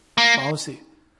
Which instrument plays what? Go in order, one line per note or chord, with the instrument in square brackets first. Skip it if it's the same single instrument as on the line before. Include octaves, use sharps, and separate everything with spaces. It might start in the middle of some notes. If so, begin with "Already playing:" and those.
[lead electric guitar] A#3